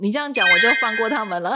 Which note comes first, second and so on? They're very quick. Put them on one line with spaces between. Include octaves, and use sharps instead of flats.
D#7 G6 A#6 C7 G#6